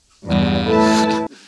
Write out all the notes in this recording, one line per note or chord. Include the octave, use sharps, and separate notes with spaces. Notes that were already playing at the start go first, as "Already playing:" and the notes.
E2 G2
A2 A3 E4 B4 A5